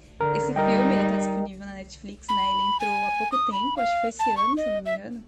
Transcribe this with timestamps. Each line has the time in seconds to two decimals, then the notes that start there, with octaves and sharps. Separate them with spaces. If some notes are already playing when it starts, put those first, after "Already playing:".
0.21 D3 A#4
0.56 G3 D#4 A#4 D#5 G5
2.29 B5
2.80 G#5
3.32 D#6
3.52 B5
3.77 F5
4.19 A5
4.37 C#6
4.57 D#5
4.86 E5